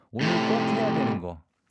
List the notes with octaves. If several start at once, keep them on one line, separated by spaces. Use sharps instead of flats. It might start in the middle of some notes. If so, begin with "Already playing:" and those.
A2 C3